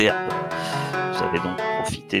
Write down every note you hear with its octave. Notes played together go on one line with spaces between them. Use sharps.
F#3
E2
E2
C#3
F#3
B2
F#3
A3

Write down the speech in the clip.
herbes. Vous avez donc profité